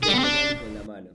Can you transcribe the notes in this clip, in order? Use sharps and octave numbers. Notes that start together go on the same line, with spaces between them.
G#4
G3
B3
C4
D4